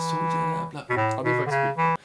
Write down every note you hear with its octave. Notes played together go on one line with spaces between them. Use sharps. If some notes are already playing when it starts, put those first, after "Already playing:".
Already playing: E3
B2
A2
B2
D3
C#3
E3